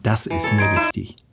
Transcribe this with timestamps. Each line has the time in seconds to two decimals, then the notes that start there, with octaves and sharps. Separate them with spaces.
0.30 E3
0.44 A4 C#5
0.58 D#4 C6 G#6 D7
0.76 D#4 E4 E7